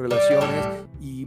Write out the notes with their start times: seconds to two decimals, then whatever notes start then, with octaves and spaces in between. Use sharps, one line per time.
0.11 G3
0.31 G4
0.41 A2 A4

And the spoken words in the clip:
relaciones y